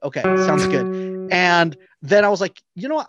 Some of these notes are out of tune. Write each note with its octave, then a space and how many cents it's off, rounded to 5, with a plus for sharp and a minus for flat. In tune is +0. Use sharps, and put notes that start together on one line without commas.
F#3 +20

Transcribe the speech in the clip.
Okay, sounds good. And then I was like, you know what?